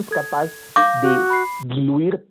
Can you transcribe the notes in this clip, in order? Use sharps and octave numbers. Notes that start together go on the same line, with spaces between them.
A4 G#6
F5 D6 G6 A#6
F#4
B5 C7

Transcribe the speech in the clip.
es capaz de diluir